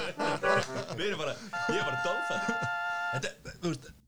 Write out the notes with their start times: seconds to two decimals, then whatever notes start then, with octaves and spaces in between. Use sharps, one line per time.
0.18 D#3 E3 D4
0.43 G3 G4 B4 C#5
0.66 C3
1.53 F5 A5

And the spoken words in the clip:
við erum bara, ég er bara dálfæð þetta, þú veist,